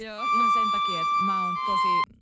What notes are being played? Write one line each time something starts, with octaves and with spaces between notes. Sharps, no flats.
D6
C6